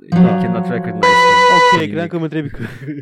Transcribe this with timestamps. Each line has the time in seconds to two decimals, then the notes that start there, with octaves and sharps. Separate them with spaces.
0.12 F3 F#3
1.03 B4